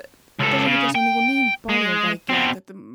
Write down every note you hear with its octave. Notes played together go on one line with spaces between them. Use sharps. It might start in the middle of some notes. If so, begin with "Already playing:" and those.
C#2 A4
C#3
G5
G#3
B2 C4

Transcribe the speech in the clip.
tosiaankin tässä on niin, kuin niin paljon kaikkea, että, että